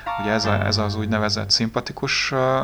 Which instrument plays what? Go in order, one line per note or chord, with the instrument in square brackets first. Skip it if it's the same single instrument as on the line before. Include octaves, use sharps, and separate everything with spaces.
[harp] F5 A5 A#5 C#6 D6 A6
G2 G#3 G6 A6 E7